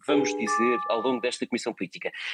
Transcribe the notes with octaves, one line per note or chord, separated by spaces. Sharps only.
D4 G4 G#4 B4 G#5 G7
G#5 D6 A6